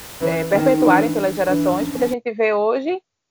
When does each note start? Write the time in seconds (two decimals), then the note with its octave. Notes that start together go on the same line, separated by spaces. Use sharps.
0.21 E3 C#4
0.52 D#3 C#4
0.78 D#4
0.85 E3 D4
1.49 E3 D4
1.80 F3 C#4
1.96 B3